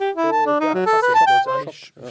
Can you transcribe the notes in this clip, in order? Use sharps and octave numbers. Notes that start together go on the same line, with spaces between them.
G4
E4
A5
D4
D#4
F#3
A4
B4
A5
G5
C5